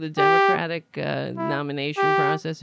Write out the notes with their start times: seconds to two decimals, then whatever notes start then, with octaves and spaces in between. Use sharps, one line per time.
0.18 G4
1.38 E4
1.98 G4